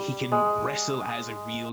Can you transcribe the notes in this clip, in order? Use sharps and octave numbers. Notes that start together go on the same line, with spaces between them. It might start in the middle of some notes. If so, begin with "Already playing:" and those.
Already playing: G3
G#3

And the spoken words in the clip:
he can wrestle as a real